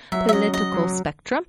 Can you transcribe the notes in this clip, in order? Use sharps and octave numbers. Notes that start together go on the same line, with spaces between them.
F#3 E5
E5
C#4 D#5
F#3 D#5
F#3